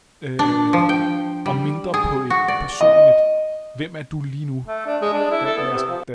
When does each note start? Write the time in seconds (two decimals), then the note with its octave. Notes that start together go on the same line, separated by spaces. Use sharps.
0.39 D4
0.73 F3
0.89 G5
1.46 G3
1.94 G#4
2.30 F#4
2.48 D5
2.81 D#5
4.67 A3
4.87 D4
5.01 G#3
5.13 D4
5.31 E4
5.45 A4
5.57 B3
5.73 C3
5.89 F3